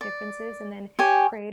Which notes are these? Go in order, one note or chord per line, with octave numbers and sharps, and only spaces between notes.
D5
G4 C#5 G#5